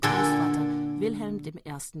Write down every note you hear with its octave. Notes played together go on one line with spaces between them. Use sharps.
A#2 D3 G#4 A4 G5 G#5